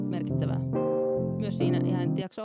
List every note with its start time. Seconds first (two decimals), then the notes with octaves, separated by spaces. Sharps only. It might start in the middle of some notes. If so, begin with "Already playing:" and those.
Already playing: C3 G3 A#3 D4
0.29 F2 C3 D#3
0.73 A#3 D#4 G4 C5
1.16 F2 C3 F3 A3
1.60 C3 F3 A#3 D4 F4
2.05 D#3 G3 C4